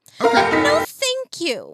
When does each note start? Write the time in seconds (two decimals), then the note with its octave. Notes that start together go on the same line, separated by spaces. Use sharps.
0.24 A#4 F5 A#5
0.37 F1 G4 G5 C#7
0.51 F1 D#4 B6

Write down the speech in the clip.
Okay. No, thank you.